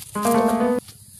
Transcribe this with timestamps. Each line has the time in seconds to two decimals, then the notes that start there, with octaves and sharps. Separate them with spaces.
0.15 G#3
0.25 A#3
0.34 A3
0.48 A#3
0.60 B3